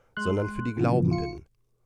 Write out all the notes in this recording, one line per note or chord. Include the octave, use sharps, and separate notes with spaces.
G#3 C6 F#6
G2 A#2 C#3 E3 F3 B3
F4 C#7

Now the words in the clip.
sondern für die Glaubenden.